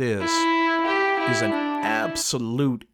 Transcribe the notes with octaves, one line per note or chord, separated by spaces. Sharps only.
E4
G4
E4
D4
E4